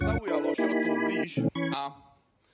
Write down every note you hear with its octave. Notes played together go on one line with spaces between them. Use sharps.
D2 G2 C#4 F4 F#5 C#6
D4 E4 A4 B4 B5
A#3 D#4 E4 G4 G#5 B5
B2 D#3 E3 A3 C4 C#4
E3 C#4 B5 C#6 G#6